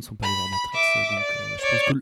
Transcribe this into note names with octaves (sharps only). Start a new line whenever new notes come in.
B5
E5 D6
D5
C#5 D5